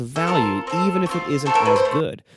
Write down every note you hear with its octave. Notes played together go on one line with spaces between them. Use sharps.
A4
C4 F4 A4 A#4
C4 F4 A4
A3
C4 F4
A3 C4 F4 A4
A#4
B4
C5
A3